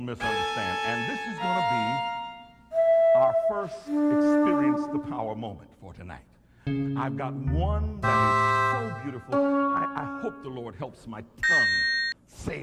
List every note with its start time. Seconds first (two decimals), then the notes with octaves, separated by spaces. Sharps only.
0.20 A4 G#5
1.37 F5 A#5
2.73 E5
3.86 D4
6.67 C#3
7.47 D#2
8.03 A2 G4 C5 E5
9.32 C#4
11.43 G6 A#6